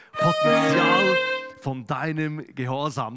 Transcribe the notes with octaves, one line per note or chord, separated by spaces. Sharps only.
D#5
D#3 A#3 C#4
C5